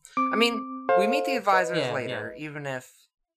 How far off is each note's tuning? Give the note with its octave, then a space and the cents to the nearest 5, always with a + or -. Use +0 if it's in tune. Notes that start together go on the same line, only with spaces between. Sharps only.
C4 +0 D6 +0
A4 +0 C5 +30 F5 +20
B4 +0 D#5 +0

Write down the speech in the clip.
I mean, we meet the advisors Yeah, later, even if